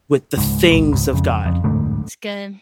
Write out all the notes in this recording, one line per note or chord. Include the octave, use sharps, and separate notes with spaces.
C#2 G#2
G#1 C#2
C#2 G#2
F2 C#3
F2
D1 G#2 D3 A3